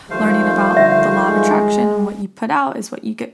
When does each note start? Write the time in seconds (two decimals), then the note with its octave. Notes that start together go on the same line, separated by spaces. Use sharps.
0.10 D#3 F3 G3 A3 C5 F5
0.77 D3 E5
1.26 G#3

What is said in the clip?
learning about the law of attraction and what you put out is what you get